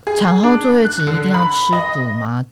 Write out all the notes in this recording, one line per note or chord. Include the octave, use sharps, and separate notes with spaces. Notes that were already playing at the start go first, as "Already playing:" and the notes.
G#4
D4
F#6
D3
B5
D#5